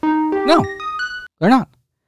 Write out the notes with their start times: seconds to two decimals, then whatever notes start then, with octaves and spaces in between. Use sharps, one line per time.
0.03 D#4
0.32 G4
0.64 A#6
0.80 D#6
0.99 F#6